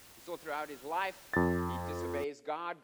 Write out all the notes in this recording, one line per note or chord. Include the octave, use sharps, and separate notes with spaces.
F2 A6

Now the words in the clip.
We saw throughout his life he disobeys God.